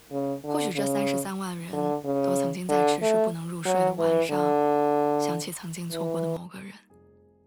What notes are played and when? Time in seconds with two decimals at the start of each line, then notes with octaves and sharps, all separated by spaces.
0.12 C#3
0.44 D3
0.76 C#3
1.73 D3
2.05 C#3
2.69 D3
3.02 A3
3.65 F#3
3.98 E3
4.30 D3
5.91 E3